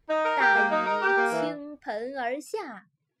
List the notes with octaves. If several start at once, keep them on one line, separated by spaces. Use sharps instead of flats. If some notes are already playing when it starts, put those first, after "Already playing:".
D#4
A#4
G4
A#3
D#4
A#4
G4
A#3
E3